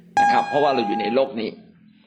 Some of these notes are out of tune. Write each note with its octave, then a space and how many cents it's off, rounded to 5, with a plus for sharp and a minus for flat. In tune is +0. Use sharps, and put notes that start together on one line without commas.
G#5 -40